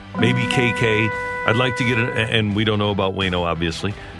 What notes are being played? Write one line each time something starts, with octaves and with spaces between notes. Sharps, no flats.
F#3 B3 B4
F#5